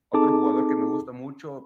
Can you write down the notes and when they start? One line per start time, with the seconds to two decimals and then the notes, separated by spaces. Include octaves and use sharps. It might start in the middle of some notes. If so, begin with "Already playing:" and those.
0.13 C4 D#4 G#4 A4 A5 D6